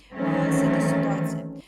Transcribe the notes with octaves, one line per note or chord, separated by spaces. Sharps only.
D#3 E3 F#3 A3 C4 C#4